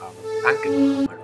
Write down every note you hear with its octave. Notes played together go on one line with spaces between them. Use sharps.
A4
C#4